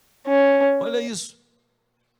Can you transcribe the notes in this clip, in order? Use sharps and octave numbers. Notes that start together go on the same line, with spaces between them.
C#4